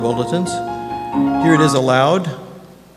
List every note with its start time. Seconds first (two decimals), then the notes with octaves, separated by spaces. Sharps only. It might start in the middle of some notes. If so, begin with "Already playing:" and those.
Already playing: A#2 G#3 F4
0.12 A#5
0.45 F5
0.67 G#5
0.90 G#5
1.12 C#3 G#3 C#4 A#5
1.27 F5
1.34 G#5
1.41 A#5
1.49 C#6
1.57 D#6